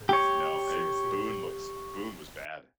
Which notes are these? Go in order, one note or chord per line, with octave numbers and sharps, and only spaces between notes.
G4 C#5